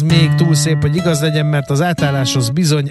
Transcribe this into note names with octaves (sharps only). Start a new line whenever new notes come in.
D3
E5
C#4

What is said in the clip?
még túl szép, hogy igaz legyen, mert az átálláshoz bizony